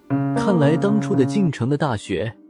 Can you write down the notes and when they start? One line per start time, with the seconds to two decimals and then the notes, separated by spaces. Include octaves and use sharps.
0.10 C#3
0.36 A#3
0.62 C#3
0.88 C#3
1.14 C#3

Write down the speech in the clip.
看来当初的晋城的大学